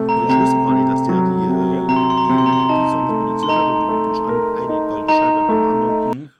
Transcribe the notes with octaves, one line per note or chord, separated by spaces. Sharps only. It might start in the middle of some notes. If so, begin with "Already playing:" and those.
Already playing: C3 A3
A#5
C3 A#5
C3
F#3
C3
C3 A#5
C6
A#5
C6
A#5
C6
C3 A#5
C6
A#5
C6
A#5
D#4 A5
A3
C6
D#4 A#5
A3
A#4
D#4
D#4 A#5
A3
D#4